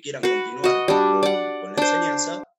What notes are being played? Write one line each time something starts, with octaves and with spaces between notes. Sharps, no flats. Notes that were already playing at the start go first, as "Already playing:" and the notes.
F#4 B4
F#4 D#5
G3 D4
D5 F#5
D4 C5